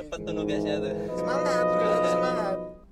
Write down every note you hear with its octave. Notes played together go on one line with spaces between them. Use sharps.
G#2 D#3 E3
B1 F3 B4 D#5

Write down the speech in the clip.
Cepet tuh nugasnya tuh. Semangat tugasnya tuh semangat.